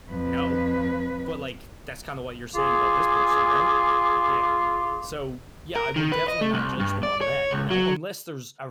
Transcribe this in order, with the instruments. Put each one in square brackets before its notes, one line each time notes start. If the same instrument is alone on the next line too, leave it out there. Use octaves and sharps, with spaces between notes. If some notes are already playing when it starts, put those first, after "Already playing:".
[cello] F2 B4
[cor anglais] F4 [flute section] G#4 D6
[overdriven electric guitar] A#4
D#3
B4
D#5
A3
C2
G2
D5
C#5
C#2
F#3